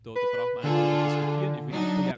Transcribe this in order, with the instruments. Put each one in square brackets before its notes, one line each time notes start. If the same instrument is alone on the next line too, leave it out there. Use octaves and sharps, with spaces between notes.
[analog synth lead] B4
[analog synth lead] D3 [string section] F4 G#4 A4
[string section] F#3 D4 D#4